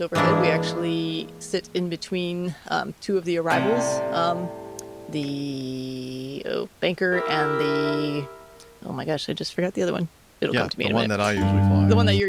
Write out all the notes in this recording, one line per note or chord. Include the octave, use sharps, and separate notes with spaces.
E3 G#3 A#3 D4 E4
A2 C3 G3
E4 G4 A#4 E5
G2 D4